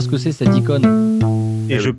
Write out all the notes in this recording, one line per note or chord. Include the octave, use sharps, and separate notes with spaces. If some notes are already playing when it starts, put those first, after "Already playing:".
Already playing: B2
A#2 G3
A3
A2